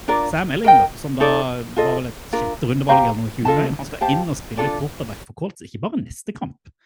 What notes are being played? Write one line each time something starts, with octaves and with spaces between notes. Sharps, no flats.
D4 F4 A#4 D5
A#4 D#5 G5
D#4 A4 D5
F4 A4 D#5
D4 F4 A#4
G4 C5 F5 A#5
F4 A4 D#5 A5
G4 C5 F5 A5
D4 F4 A4 D5